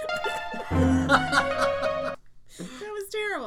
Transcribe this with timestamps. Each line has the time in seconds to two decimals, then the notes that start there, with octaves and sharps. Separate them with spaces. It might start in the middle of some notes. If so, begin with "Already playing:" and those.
Already playing: D#5
0.09 F5
0.24 A5
0.71 F2 D#3 A3 C4
1.17 F#5
1.28 F5
1.40 C#5
1.51 D#5
1.62 C#5
1.85 D#5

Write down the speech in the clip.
that was terrible.